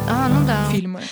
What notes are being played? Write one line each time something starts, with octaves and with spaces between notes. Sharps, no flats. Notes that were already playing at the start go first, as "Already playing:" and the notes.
Already playing: D2 A2 D3 G3 B3 A4 D5
D2 D3 G3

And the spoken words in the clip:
а, ну да. фильмы.